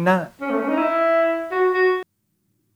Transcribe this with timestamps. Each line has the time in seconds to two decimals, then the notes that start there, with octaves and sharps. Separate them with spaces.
0.41 C#4
0.50 A3
0.60 C#4
0.68 D#4
0.77 E4
1.51 F#4
1.73 F#4